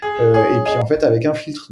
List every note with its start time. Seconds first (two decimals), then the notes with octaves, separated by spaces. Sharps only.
0.02 G#4
0.34 G#4 C#5
0.65 G#4 D#5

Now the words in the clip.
et puis en fait avec un filtre.